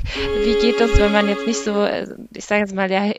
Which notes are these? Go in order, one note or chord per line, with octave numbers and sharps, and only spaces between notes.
C#4 G#4